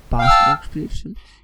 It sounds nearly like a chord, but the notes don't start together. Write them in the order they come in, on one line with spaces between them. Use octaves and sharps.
F5 G5 F6 E6 A5